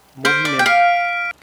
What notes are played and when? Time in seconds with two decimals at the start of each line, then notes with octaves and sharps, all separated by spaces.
0.25 C5 F6 B6 D7
0.45 D5
0.59 G5
0.66 F5 F6 B6 D7